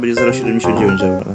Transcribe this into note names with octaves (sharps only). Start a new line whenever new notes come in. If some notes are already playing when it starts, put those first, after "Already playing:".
C5
C3
F#4
F2
C2
F6
C#4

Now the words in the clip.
będzie 0,79 euro.